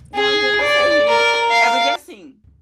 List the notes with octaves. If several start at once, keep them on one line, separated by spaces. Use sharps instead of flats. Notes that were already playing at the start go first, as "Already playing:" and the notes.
G#4
D5
A#4
F5